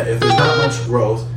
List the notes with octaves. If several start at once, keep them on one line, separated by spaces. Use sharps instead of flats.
G#4
G5
B4
A#4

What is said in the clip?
if there's not much growth,